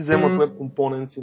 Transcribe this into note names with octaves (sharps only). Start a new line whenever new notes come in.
F#3